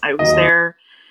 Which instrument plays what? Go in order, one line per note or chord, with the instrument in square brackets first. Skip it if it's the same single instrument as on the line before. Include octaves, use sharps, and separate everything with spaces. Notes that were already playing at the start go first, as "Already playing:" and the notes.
[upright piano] D#2 D#3 F#3 D#5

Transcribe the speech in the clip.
I was there